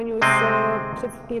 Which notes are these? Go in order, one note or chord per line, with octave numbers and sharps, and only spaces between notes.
C3 G#3 C4 D#5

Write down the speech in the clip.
News předsedkyně